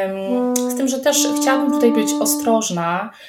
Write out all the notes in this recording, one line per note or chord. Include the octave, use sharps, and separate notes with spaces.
B3
D4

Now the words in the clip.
Z tym, że też chciałabym tutaj być ostrożna,